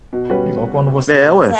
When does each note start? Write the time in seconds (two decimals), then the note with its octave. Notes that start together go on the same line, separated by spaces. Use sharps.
0.13 B2
0.30 G3 C#4 F#4 B4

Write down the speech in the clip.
Igual quando você É, ué.